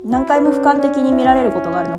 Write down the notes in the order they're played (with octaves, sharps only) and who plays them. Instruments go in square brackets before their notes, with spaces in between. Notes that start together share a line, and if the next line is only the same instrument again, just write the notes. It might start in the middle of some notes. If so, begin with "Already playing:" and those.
Already playing: [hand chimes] F#4
[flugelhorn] E4
[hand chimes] B4
[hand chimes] C#4 C#5 [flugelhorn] D4
[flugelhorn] C#4 [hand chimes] D4 D5
[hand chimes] E4 E5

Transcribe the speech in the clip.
何回も俯瞰的に見られることがあるの。